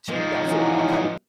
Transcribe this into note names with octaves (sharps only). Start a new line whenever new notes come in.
F3 G#3 D#4
E3 F#3 C#4